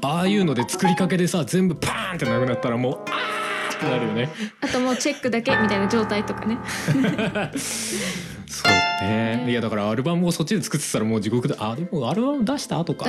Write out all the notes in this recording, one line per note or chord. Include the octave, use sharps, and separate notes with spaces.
D#3
A2
A#5
F#3
G#5
C4
C5 F#5 G5
A#2 D3 G#3
F4
D#3 E3
D#1 A6
F5 A5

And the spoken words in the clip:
ああいうので作りかけでさ全部パーンってなくなったらもうあーってなるよね。あともうチェックだけみたいな状態とかねそうだね。ね。いやだからアルバムをそっちで作ってたらもう地獄であでもアルバム出した後か。